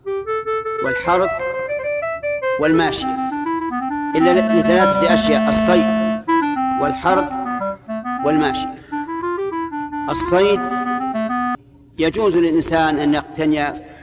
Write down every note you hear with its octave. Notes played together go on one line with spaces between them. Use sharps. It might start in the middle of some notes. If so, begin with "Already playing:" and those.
G4
A4
A4
A4
A4
B4
C5
E5
C5
C5
D5
C5
D5
E5
D5
C5
B4
A4
G4
C4
C4
D4
E4
E4
B3
C4
D4
D4
C4
A3
A3
A3
G3
G3
A3
A3
E4
D4
C4
C4
D4
C4
B3
G3
A3
B3
C4
D4
E4
F4
G4
E4
D4
D4
E4
E4
F4
G3
B3
B3
B3
C4
A3
B3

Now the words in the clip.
والحرث والماشية إلا لثلاثة أشياء الصيد والحرث والماشية. الصيد يجوز للإنسان أن يقتني